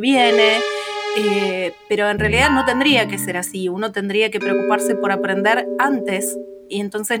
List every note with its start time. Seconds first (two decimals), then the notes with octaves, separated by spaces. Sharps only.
0.12 G#4 D5
0.79 G#4
2.18 D#2 F3
2.43 A5 A#5 C6 F6 F#6 A6
2.87 C3 G#3 D4
4.41 B3 G4 G#4 D5